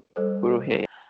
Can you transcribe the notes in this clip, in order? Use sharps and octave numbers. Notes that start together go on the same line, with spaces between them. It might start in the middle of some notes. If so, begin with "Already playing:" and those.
G3 A4 C5